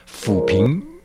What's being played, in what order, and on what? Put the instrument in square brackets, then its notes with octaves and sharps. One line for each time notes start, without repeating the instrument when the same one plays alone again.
[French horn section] C#3 F3 G#3 C#4 A#4